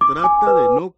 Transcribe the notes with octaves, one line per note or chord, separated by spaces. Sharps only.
D6
G#5
B4